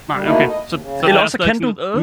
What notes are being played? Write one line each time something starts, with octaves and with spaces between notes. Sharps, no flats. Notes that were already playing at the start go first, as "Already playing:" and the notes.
D3 G3
A3 A#3 D#4 E4 F#4
D#5
D#2
C#3
E3 D4 G5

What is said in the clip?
Nej, okay. Så, så Eller er også kan du, sådan øh.